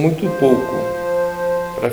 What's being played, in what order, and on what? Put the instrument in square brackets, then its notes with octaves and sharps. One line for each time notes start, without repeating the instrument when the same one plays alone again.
[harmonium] F3 C5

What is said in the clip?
muito pouco, para